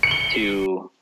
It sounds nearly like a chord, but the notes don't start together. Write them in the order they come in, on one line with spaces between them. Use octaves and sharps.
C#7 F#7 G7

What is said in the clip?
to.